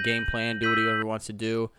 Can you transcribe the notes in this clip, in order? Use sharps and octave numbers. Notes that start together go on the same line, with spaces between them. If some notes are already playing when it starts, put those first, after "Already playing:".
Already playing: G6 A#6 D#7 F#7
E6 G6 B6 D#7 F#7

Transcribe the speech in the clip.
game plan, do whatever he wants to do.